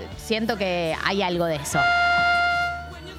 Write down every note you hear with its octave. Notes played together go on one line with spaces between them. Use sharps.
F5